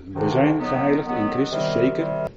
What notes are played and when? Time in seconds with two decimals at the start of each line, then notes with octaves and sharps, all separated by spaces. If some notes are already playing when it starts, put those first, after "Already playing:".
0.14 D2 C3 D#3
0.60 D#3 F#3 B3
1.05 D#3 F#3 B3
1.49 C3 D#3 G3
1.95 C3 D#3 G3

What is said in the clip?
we zijn geheiligd in Christus, zeker.